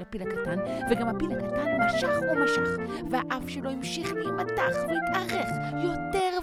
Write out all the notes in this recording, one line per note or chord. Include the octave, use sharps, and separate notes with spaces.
G3 A4
A#4
A#2 C5
D5
C4 E5
G5
C2
F5
G3 G4
F4
A#2 C5
D5
C4 D5
E5
C2
F5
A#3 E5
C5
D5
E3
C5
D4 A#4
F2
A#3 A4
G4
E3 F4
D4
E4
D4
F2
A#3
F3
E4 G4
A4
A#2 G4
A#3 A4
C5
F3
D5
E4 E5
G5
F5
A#2
A3 F5
D3
D4 F5
E2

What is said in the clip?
הפיל הקטן, וגם הפיל הקטן משך ומשך, והאף שלו המשיך להימתח והתארך יותר